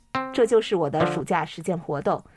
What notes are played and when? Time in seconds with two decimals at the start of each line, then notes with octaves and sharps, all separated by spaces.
0.15 C4
1.00 D3 F3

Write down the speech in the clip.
这就是我的暑假实践活动，